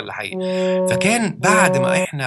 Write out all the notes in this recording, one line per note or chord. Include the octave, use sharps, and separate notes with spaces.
F#3
F#3